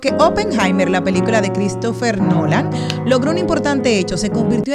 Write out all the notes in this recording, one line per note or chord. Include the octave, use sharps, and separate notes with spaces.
F#2 F3 G#3 D#4
B3
C#4
A#2 F#3
G#2 D#3 F#3
B3
G#2 F3 G#3
B3
F#2 D#3 G#3